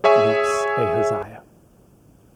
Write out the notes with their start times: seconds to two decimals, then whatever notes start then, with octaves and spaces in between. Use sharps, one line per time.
0.04 G#4 C#5 E5 G#5 E6